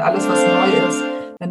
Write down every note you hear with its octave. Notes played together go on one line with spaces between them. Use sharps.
A3 C4 D4 C5 F5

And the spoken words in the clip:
Alles, was neu ist, wenn